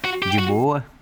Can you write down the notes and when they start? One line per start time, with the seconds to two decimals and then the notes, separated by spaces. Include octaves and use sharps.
0.04 F#4
0.23 G4
0.39 F#4